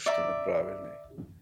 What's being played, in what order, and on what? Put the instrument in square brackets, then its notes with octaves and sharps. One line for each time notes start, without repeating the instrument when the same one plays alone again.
[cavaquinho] D5 E5 A#5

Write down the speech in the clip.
що ти неправильний.